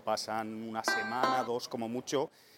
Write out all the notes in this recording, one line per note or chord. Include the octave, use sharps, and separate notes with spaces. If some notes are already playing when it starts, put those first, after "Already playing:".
G4
C4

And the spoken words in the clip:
Pasan una semana, dos como mucho